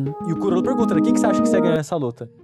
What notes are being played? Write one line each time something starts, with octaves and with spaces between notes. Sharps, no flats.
G#4
G#3
D#4
B3
G#4
G#3
D#4
B3
D#5
A#3
A#4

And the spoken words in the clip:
E o Kurolo pergunta, né, quem que você acha que você vai ganhar essa luta?